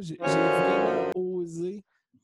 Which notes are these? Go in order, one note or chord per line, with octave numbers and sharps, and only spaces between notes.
F#2 D3 F3 C#4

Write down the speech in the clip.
J'ai vraiment osé.